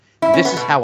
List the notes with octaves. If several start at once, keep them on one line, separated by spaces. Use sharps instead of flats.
E4
C#4
B3
B2